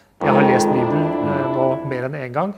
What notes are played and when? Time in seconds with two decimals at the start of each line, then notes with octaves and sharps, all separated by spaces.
0.21 F2 D#3 G#3
0.68 D4 E4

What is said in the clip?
jeg har lest Bibelen eh, nå mer enn én gang.